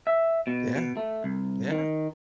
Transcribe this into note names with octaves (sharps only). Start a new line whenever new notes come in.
E5
B2
B2
A3
C2
D#3